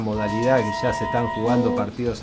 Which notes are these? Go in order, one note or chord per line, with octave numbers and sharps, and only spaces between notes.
E5 A#5 B5
B3